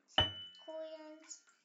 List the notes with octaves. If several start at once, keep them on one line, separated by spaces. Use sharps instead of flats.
F#7